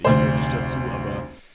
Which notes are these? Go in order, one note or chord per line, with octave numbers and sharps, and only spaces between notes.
F1 D2 C5